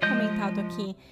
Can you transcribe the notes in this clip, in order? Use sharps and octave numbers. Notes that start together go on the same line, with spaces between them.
F3 G#3 D#5 G6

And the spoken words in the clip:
comentado aqui